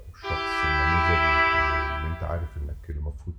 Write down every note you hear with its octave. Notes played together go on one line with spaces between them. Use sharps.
E4 G4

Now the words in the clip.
أو الشخص النموذجي اللي, اللي أنت عارف إنك المفروض